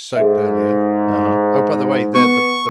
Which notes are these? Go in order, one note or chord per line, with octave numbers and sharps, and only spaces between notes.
G#2 G#4 A4 E5
B3 C#6